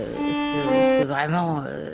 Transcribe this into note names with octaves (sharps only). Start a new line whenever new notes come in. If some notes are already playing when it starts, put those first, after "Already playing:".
D4
C4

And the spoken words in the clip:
que, vraiment